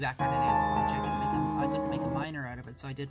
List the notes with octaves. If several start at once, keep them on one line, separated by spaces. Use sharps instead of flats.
D#2 G#5
G#3 A5
G#3 A5
G#3 G#5
D#3
C#4
E2